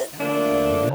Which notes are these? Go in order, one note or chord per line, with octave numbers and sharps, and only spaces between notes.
D3 F3 A3 A#3 D4